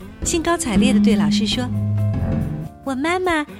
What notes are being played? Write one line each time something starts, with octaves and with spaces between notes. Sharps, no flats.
E4
G#3
G#2
F1
D#3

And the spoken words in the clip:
兴高采烈的对老师说。我妈妈